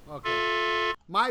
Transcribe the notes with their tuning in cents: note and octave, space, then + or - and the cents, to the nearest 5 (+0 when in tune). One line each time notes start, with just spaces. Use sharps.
F4 +20 A4 -10 E5 +10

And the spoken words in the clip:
okay. My